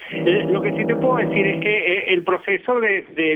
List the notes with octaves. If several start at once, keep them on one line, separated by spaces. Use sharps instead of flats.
D#3 E3 G3 A#3 C#4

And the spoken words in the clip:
Eh, lo que sí te puedo decir es que eh, el proceso de,